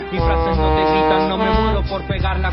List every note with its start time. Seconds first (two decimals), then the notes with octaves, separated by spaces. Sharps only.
0.17 E3
0.56 D#3
1.35 A3